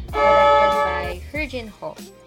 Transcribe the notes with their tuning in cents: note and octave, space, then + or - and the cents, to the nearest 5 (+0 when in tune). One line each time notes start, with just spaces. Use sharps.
A4 -40 D5 -30